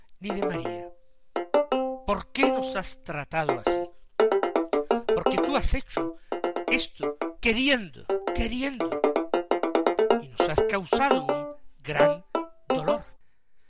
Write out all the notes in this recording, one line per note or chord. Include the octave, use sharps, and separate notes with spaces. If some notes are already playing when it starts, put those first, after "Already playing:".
F3
D3
E3
F3
F3
D4
C4
C4
F3
F3
A3
G3
F3
E3
D3
A#3
A3
C4
E3
F3
E3
F3
F3
F3
E3
D3
E3
G3
F3
E3
D3
D3
E3
F3
F3
E3
E3
F3
A3
A#3
F3
A3
A#3
C4
D4
D4
E4
C4
D4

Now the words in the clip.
ni de María. ¿Por qué nos has tratado así? Porque tú has hecho esto queriendo, queriendo, y nos has causado un gran dolor.